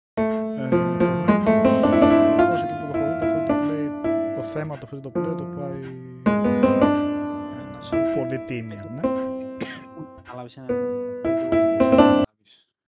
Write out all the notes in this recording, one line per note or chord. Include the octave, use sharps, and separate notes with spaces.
A3
F3
F3
G#3
A3
C4
D4
E4
D4
E4
F4
E4
E4
D4
E4
F3
G#3
B3
C4
D4
E4
C4
B3
E4
E4
C4
C4
D4